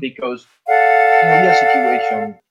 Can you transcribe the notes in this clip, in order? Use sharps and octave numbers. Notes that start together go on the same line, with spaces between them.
A4 D5 F5 F#5